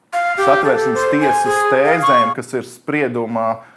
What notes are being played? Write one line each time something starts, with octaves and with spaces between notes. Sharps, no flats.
F5
G4
A4
C5
G#5
G#4
F5
C#6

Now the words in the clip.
satversmes tiesas tēzēm, kas ir spriedumā